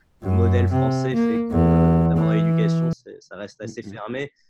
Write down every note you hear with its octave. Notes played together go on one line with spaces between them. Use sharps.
F#2
C3
A#3
E2
E3